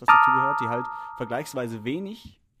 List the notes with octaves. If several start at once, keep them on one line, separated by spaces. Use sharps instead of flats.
A5 A#5 D6 D#6 F6